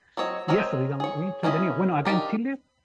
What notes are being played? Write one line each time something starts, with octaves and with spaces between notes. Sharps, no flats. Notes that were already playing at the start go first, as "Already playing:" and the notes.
F#3 C4 C#5 D#5
G#3 C4 A#4 C#5 D#5
G#4 C#5
D#3 C#4 E4 F#4 D#5
D4 D#4 F4 G4 A#4